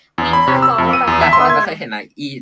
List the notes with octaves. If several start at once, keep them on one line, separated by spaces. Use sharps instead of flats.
E2
B5
C3
E6
F2
D#7
E2
E5
C6
G#6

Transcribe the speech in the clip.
วิ่งหน้าจอว่าแบบหลายคนอาจจะเคยเห็นนะอี